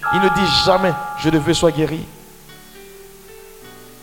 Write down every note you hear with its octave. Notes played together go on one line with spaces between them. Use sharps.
G#5 A5 D6 E6 F6 G#6